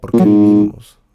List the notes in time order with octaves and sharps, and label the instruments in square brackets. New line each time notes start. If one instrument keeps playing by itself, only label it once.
[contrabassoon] A#2
F#3
G#2